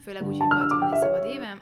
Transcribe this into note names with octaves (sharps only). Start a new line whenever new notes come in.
G2 D3 G3
A5
F6
E6
D6
G5
E5
C#5